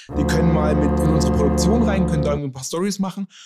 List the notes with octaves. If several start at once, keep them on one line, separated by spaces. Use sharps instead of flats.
D2 F3